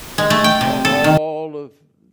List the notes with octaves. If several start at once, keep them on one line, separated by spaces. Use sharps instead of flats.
G#3
A3
G5
C3
A4
D#3